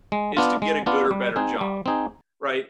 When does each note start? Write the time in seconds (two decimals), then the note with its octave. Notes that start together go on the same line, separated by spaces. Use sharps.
0.12 G#3
0.37 B3 D4 F4
0.62 G#3
0.86 B3 D4 F4
1.11 G3
1.36 C4 D#4 G#4
1.61 G3
1.86 C4 D#4 G#4